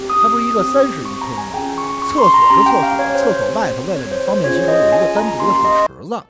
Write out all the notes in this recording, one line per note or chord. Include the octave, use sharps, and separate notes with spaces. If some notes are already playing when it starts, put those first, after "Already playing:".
Already playing: C4 G4
D#6
C4 G4
C#6
A#5
G#5
C#4 F4 G#4 G5
C#6
C#6
C6
A#5
C#4 G4 A#5
G5
F5
C#5
C5
C5
C4 G4
C#5
C5
C5
C#4 F4 G#4 C#5
D#5
G#5
A#5
A#3 C#4 G4 C6
D#5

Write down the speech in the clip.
它不是一个三室一厅吗？嗯厕所是厕所，厕所外头为了你方便洗手，有一个单独的水池子。